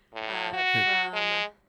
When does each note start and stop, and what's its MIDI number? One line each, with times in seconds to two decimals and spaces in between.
0.14 0.48 45
0.53 1.06 66
1.13 1.43 56